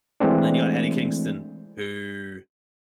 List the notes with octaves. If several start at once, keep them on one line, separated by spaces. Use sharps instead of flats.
E3 G#3 A3 C4 D4